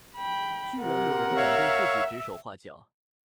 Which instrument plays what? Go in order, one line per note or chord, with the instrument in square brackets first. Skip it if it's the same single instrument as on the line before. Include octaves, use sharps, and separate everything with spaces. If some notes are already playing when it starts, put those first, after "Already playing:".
[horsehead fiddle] G5 B5
[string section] C3 [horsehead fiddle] A#4 F#5
[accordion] C#5 F5 C#6 [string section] E5